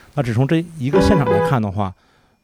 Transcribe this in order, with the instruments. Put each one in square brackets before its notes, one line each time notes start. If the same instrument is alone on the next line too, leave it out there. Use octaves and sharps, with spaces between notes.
[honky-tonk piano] G3 B4 [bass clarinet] C#4
[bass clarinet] E3 [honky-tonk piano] G#4 B4